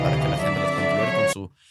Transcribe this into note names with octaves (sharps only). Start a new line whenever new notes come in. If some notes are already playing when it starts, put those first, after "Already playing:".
Already playing: D2 C3 E3 D#5 F5
F2 D3 F#3 D5 E5
C#5